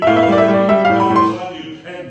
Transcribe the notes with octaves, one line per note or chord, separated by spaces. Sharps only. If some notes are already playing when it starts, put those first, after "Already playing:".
E5
A2 F5
E5
F5
G3 D5
E5
G3
D5
G3 E5
A2 F5
B5
A2
C6